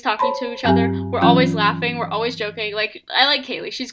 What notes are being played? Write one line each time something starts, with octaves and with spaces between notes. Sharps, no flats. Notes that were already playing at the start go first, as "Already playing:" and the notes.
C5 C#5 A5 B5 C6
G2 F#3 C4 G4 G#5
E3 F#3 C#4 F4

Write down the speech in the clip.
talking to each other we're always laughing we're always joking like I like Kaylee she's